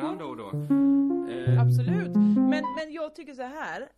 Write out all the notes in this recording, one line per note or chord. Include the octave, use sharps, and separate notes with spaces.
D#4
D3
C#4
F4
B2
F3
G#3
C4
B5